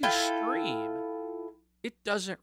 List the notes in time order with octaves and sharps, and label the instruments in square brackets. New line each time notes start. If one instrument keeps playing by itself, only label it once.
[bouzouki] E4 F4 A4 G5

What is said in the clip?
you stream, it doesn't